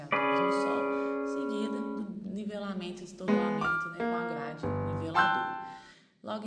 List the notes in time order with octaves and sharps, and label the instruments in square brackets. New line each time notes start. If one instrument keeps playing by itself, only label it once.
[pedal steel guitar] C#4 G#4 B4 D5
[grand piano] G#3 B3
D6 F6
A#3
G1
G5 A5 C6 E6 F#6 G6